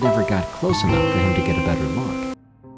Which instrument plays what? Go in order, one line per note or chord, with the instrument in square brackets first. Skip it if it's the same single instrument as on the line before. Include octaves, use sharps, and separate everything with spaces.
[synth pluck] G4 E5 [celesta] B5
[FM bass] G#2 [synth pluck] A5 C#6
[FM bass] D#3 [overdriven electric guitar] C4 [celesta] E4 B4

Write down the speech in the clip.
never got close enough for him to get a better look.